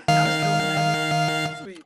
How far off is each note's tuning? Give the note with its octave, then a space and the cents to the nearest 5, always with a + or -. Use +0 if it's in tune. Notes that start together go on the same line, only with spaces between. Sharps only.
D#3 +0 F5 +0